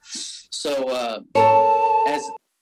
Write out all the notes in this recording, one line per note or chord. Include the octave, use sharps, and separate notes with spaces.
A4 A#4 C#5 A5